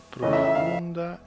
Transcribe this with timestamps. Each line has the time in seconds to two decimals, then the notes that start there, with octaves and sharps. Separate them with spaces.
0.22 F2 C#3 E3 A3 C#4 D#5
0.33 E5
0.45 E5
0.55 F5